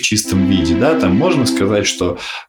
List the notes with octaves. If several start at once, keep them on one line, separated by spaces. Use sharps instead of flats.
C4 E4